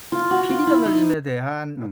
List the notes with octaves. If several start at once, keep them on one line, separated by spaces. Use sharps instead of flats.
F4
F#4
F4
E4
D#4